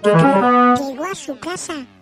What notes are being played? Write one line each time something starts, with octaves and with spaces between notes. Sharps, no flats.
G#3
E3
C#4
G3
B3